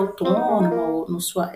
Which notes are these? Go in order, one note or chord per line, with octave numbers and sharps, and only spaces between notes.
C4
D#4
G#3
D#4
A#3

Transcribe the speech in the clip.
autônoma ou no sua,